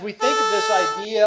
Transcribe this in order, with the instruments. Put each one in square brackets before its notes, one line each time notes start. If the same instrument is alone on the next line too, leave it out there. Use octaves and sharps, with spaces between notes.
[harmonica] A4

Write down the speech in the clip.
we think of this idea